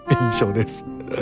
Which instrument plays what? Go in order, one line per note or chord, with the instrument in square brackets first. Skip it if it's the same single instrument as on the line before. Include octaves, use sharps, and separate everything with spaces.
[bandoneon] F4